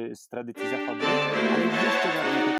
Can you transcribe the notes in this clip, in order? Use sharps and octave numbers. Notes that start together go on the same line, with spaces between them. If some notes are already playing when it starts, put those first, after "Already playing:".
D4 G4
D3 C4 A4 D5 D#5 A5
A3 A#3 E4 F#4 G4 C5
E4 C5 C#5 D#5 F#5 A5
D#4 F#4 G#4 D5 F#5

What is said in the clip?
z tradycji zachodniej, ale jeszcze bardziej tak